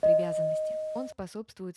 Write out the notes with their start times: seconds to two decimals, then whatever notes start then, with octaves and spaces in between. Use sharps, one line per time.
0.03 D#5